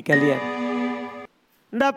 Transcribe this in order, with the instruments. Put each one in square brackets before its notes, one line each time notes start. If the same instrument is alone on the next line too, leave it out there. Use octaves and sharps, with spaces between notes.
[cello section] B3 G#4 D5 [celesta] A#6